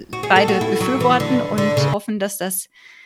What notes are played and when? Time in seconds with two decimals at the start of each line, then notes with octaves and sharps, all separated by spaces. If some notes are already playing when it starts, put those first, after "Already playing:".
0.13 F#4
0.23 G#4
0.36 A4
0.48 F#4
0.61 E4
0.81 F#3
1.01 E3
1.20 D3
1.58 D3
1.77 C#3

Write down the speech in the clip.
beide befürworten und hoffen, dass das